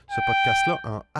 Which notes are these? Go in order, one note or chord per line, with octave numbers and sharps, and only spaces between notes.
G5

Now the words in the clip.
podcast-là en